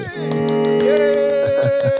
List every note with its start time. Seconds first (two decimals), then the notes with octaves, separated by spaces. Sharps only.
0.13 D#3 A#3 C#4 G#4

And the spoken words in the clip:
Yay!